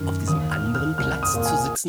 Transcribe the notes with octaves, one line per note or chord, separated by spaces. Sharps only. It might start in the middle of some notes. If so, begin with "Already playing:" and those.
Already playing: F#2 D#3 F6
D#2 D#6
F6
D#3
F6
C2 F6
D#6
A#2
G#5